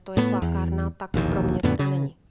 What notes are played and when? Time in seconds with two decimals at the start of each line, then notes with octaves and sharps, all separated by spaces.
0.17 A2 B3
0.42 E2
1.14 E1 A#1 D#2
1.63 F2 A2 D3 B3
1.79 C#3